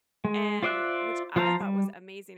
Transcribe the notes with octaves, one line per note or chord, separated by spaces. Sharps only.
G#3
F4 C5 D5 E5 F#6
F3 F4 C5 A5 A#5
G3